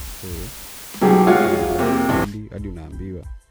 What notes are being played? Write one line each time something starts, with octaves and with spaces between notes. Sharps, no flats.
B1 F#3 G4 G#4
G#3 F4 G#4 C#5 F5 F#5
F4
C3 A#3
A1